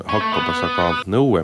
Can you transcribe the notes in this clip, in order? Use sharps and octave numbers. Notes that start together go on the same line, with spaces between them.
C#4
A3
B3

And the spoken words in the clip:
hakkamas aga nõue,